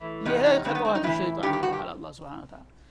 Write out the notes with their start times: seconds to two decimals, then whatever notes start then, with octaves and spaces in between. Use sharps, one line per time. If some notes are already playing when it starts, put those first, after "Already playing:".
Already playing: A2 E3
0.25 E2 C3 D#4
0.46 D#4
0.65 G2 C4
0.69 D#3
0.75 B3
0.85 C4
0.95 D#4
1.04 A2 E3 E4
1.43 G2 G4
1.46 D#3
1.53 G4
1.63 F#4
1.73 G4